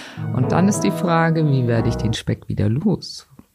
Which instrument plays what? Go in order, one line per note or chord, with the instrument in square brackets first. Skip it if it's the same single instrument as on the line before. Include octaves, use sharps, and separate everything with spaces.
[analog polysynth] A2 D#3 F#5
[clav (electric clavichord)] C#3 A3 B3
[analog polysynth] E3 B3 D#4 [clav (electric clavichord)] E4
[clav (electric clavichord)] B1 D#3 F#4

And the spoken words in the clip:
Und dann ist die Frage, wie werde ich den Speck wieder los,